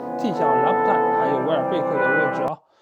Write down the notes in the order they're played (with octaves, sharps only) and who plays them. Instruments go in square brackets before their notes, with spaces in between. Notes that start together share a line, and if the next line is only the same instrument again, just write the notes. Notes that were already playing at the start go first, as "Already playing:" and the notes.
Already playing: [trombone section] F2 C#3 E3 G#3 B3
[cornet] A4
[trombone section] F2 C3 E3 G3 C4
[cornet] B4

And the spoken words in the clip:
替下了兰普泰，还有维尔贝克的位置啊。